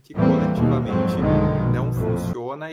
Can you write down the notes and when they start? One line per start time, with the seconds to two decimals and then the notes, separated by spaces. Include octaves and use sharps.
0.14 E2 A2 E3 G3 A#3 C4
0.55 D#2 B2 A#3
0.86 F2 G#2 F#3 C4
1.18 B1 G2 D3 D#3 F3 G#3
1.59 B2
1.93 A#1 F2 A2